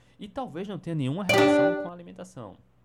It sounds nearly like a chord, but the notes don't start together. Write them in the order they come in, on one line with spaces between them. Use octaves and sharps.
D5 G4 D4